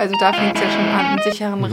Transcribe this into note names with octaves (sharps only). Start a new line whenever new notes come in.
A#5
G#3 F4
G#3 E4
C#4
D#5